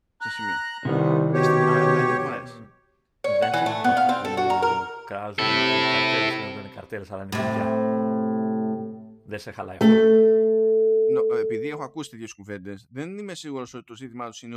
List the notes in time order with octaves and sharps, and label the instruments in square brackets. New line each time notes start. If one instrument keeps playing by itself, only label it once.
[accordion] A#5 F#6
[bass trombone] C2 [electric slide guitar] C3 D#3 [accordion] B3
[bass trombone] B2 [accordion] G4 C#5
[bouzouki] C#5
F#5
E3
A3
B3
F5
C4
A4
F#4
A#4
A#4
[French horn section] C3 [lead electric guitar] E4 A4
[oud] A2 C3
[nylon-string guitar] A3 A4